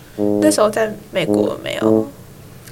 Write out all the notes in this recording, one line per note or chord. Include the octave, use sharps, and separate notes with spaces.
G#2
G#2
A2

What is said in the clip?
那时候在美国没有。